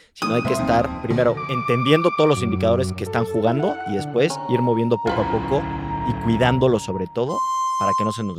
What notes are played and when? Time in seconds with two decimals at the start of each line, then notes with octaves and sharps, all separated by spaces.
0.22 E3 B3 D4 D#6
0.45 B2 G#3 A#3 C4 C5 E5 C6
0.59 D1 F2 F3 A3 D#4
1.10 B2 D3
1.37 D6
2.36 F#2
3.06 A4
3.45 E4
3.59 F#5
3.99 D3
4.30 C#4 A#5
5.07 D1 B1 C#3 E3 C#4 F4 B4 C5
7.29 C6